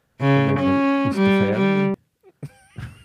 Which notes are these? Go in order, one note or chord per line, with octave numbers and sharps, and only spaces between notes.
C#3
C#4
G3
G3